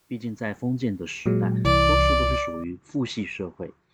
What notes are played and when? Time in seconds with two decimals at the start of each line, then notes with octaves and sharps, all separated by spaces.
1.26 A#2 F#3 G#3
1.65 C2 E3 D5